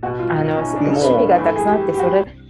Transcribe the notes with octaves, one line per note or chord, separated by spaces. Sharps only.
B2 F#4
F4
D#4
D#4
C#4
C#4
D4
D#4
A4
B4
A2 E3
A4
G#4
G4
G4
F#4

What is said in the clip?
あの趣味がたくさんあってそれ